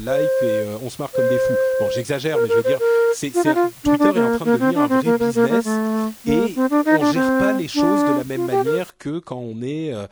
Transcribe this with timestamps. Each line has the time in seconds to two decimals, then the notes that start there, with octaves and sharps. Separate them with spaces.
0.09 C5
1.14 C5
2.34 A#4
2.49 A#4
2.64 C5
2.79 A#4
3.34 F4
3.44 D#4
3.55 F4
3.84 D4
3.99 D4
4.15 A#3
4.45 A#3
4.59 C4
4.75 D4
4.89 C4
5.05 A#3
5.19 A#3
5.35 A#3
5.49 A#3
5.64 A3
6.25 A#3
6.55 C4
6.70 D4
6.85 D#4
7.00 D4
7.15 C4
7.75 D4
8.35 F4
8.51 G4
8.65 A#4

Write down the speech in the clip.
life et on se marre comme des fous. Bon j'exagère mais je veux dire c'est Twitter est en train de devenir un vrai business et on gère pas les choses de la même manière que quand on est